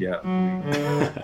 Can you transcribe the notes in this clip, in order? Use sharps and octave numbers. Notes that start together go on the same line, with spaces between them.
F#3
D3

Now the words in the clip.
Yeah. We.